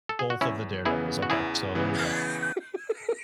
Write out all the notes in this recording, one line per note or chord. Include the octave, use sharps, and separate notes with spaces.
A4
G#4
F#4
E2 C#4 E4
C#3 E3 B3 E4 G#4
F#4
E2 E4 G#4
C#3 E3 B3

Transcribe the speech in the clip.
both of the daredevils. Okay, so there you go.